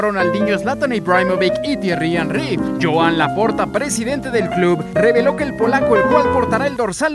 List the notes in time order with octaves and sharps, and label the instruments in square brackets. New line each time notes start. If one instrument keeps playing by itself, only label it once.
[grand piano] A2 C5
E3 G3 D5
A2
E3 G3
B2
C5
G3 C4 F4 C#5
D5
B2 D#5
G3 C4 F4
C3 F5
D#3 G3 C4
C3
D#3 G3 C4
C3
D#3 G#3 C#4 E4
C3 F5
D#3 G#3 C#4 E4
C2
B2 F#3 A3
C2
B2 F#3 A3
E5
C#3 F5
F#3 A#3
C#3 D#5
F#3 A#3
C2
B2 G#3 C4
C2 D5
C5
B2 G#3 C4
B4
F2 B4
C3 D#3 F#3